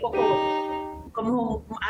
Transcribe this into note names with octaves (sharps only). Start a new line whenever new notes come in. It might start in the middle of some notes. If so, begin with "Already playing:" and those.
D#4 G4 D#7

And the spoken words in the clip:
poco como